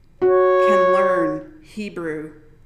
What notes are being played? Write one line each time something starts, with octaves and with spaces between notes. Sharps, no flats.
F#4 C#5